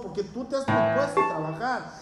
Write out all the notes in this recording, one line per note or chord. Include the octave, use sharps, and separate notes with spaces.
A2 E3
G4 A5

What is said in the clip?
porque tú te has propuesto trabajar.